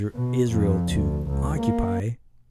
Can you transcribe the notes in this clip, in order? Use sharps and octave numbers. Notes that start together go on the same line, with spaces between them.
B2
F2
D2
C#2
A#3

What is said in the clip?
Israel to occupy